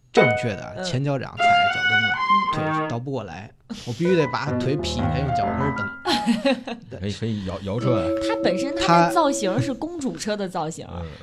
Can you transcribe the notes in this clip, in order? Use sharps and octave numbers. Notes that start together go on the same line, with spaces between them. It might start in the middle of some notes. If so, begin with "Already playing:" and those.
B4 D#5 F#5
F5
F#5
C6
D#3
B4
B5
B2
F3
D#1
D#2
F5
F1
B5
F6
G#5
E4 C#5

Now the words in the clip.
正确的嗯。前脚掌踩脚蹬子，嗯。腿倒不过来，我必须得把腿劈开，用脚跟儿蹬。可以可以摇摇车呀。它本身它它的造型是公主车的造型，嗯，